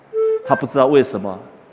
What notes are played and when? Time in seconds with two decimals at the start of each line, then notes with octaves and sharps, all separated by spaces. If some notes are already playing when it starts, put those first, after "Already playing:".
0.14 A4
0.44 C5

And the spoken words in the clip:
他不知道为什么，